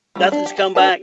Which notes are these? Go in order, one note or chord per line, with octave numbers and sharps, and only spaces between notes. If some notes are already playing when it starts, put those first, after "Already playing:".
G3 A3 C#4 G#4
D4
G4
G4
D4 G#4 A4 B4 A5